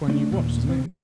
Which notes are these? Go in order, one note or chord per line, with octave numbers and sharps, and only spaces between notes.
A3 C4 D4
D#2 A#2
C3 C4